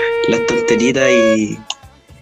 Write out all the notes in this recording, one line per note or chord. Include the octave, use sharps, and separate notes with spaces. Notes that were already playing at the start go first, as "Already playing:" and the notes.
Already playing: A#4
C#5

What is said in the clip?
las tonteritas y,